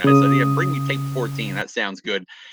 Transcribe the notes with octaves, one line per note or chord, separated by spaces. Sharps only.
C#3 D#6